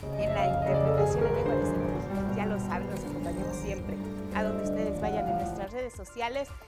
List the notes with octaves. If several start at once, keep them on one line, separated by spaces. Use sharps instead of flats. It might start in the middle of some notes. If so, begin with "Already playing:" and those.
C#3 D#5
D#5
F1
E5
C#3 F5
F2 F5
D#5
C#3
D5
F2 A4
G#1 G#4
G#4
G#1
A#4
G#1 B4
D3 C5
F#2
G#1
B2
G3
B2
G3
B2
B3
G#1
D3
F#2
G#1 C5
G#1
G#1
G2
A3
A3
G2 C5
E5
A3
D#5
D3 D5
F3 D5
A1
F#5
A2 F5
F3 F5
F3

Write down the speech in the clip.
en la interpretación en lengua de señas mexicana. Ya lo saben, nos acompañamos siempre a donde ustedes vayan en nuestras redes sociales,